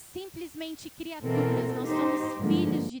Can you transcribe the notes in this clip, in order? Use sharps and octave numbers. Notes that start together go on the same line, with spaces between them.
B2 E3 C4 A4 A#4
D#4 G4 C5
G2 D3 F3 G#3 A#3